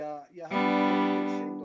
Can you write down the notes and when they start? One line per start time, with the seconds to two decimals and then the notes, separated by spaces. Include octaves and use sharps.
0.51 G3 B3 D4